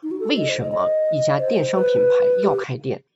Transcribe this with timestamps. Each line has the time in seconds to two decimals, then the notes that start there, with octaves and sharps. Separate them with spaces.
0.03 D#4
0.11 F#4
0.20 A4
0.37 D#5
0.49 C5
0.61 D#5
0.72 D#5
1.39 C5
1.75 B4
2.43 G4